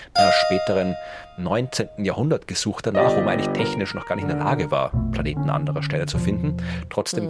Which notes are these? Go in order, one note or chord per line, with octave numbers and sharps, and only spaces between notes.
D#5 F5
G1 G4 D5 D#5
A#4
D3
A#1 F2 B2 A3
D3 C#4
E2 B2 F3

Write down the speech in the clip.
ja, späteren 19. Jahrhundert gesucht danach, wo man eigentlich technisch noch gar nicht in der Lage war, Planeten anderer Stelle zu finden. Trotzdem mhm.